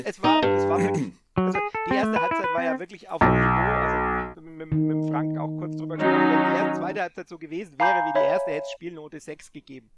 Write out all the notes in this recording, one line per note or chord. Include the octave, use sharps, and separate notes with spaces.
D#4
G2
F#3
G#4
A4
C4
A3
B4
E4
B4
C4
B1
D#3
F#3 C#4 D#4
F5 G#5 A#5 B5 D6 G6
C#5 E5 B5